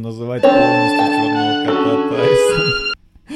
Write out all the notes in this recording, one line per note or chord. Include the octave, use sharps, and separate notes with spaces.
D3 C4 C#5 A5
G5
F#5
C#4 F#4 A4
G#4 B4
F6